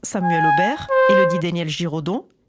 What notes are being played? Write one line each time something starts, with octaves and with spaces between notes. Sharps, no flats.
G#5
C5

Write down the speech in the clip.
Samuel Aubert, Elodie Daniel Giraudon,